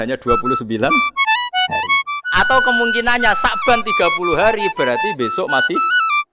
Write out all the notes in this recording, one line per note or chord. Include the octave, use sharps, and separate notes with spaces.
E6
E6
D6
C#6
A5
B5
F#5
A5
B5
C#6
D6
F#6
F#6
E6
E6
C#6
D6
D6
C#6
D6
A5
A5
B5
A5
E6
F#6
E6
F#6
E6
D6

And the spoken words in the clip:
hanya 29 hari. Atau kemungkinannya Sakban 30 hari berarti besok masih